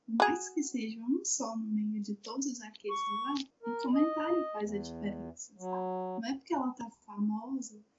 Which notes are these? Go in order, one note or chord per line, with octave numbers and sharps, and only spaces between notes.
F#4 G#4
C#6
A#4
D#5
E2
F#3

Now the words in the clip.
Por mais que seja um só no meio de todos aqueles lá, um comentário faz a diferença, sabe? Não é porque ela tá famosa